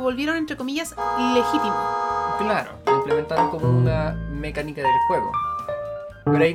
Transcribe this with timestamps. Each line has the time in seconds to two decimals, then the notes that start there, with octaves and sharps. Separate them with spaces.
0.97 A#3 B3 G#4
2.87 G#4 A#5
3.10 A#4
3.37 D3 A#5
3.63 B2
3.86 A1
4.85 A#5
5.34 D6
5.69 D5
6.27 D3